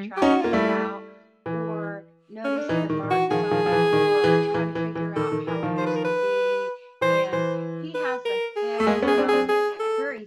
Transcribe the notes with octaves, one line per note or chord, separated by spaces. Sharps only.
G4
C#4 D#4 F#4
A#3 F4
G3 A3 E4
E3
C#4
D4
E3 D#4
D#3
D#3
E3 F#4
D#3 F3 G#4
D#3 F3
F3
E3
D#3
E3
E3
E3
E3
D#3 A4
D#3
E3 A#4
D#3 F3
C5
B4
A#4
B4
E3 C5
E3 C5
B4
A#4
G#4
A3 A4
G#3 A#3 G#4
B3 C#4
G#4
C4 D4
C4 D4 G#4
G#4
A4